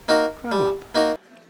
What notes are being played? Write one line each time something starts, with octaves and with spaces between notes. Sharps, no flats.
A#3 D#4 F#4 A#4
G3
A#3 D#4 F#4 A#4